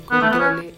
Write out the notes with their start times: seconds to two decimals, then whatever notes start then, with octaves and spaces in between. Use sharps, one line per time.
0.11 B3
0.21 A3
0.30 B3
0.39 C#4